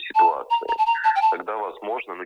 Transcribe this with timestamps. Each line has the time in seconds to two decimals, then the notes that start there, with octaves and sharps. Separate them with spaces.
0.15 A5
0.50 A#5
0.69 A#5
0.78 A5
0.86 A#5
1.04 A5
1.16 G5
1.22 A5